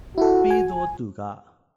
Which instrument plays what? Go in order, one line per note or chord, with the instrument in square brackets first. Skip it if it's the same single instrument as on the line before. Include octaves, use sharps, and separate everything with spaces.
[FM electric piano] E4 A4 [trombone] F#4
[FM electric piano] G#5